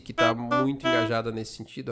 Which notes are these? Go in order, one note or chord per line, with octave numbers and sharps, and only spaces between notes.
E4
D4
E4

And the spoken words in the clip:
que está muito engajada nesse sentido,